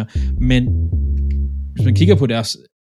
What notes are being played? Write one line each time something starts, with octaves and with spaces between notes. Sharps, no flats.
C2
E1
E2
C#2
G2